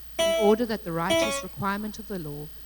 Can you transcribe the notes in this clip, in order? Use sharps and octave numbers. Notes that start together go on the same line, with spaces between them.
E4
E4
C#4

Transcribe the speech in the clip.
in order that the righteous requirement of the law